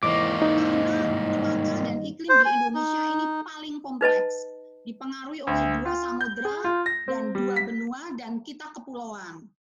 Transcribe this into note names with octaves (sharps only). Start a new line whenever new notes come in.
E2 G#2 A#3 C5 D#5 C#6 D6
D#4
G2 D#3
C5
G#5
D#4
D#4 B4 D#5 A5
D2
F4
G6
G#4
F4
A#6
C4
G3
B6